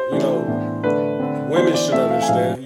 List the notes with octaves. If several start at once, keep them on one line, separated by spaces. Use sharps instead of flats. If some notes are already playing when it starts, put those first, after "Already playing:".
Already playing: C5
C3 E3 A3 D4
A2 E3 B3 D4
D3 A3 D4 B4
D3 A3 C4
E3 B3 D4 C5
D5
E3 A3 C4 E5
F5
G#5
A2 F3 G#3 D4 F5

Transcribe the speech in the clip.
You know, women should understand.